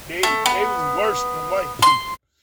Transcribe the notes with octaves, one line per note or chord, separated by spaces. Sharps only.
A3
B3
C6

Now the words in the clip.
They they was worse than white people.